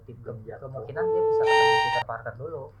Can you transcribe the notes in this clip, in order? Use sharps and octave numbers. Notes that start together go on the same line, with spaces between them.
A4
G5 A#5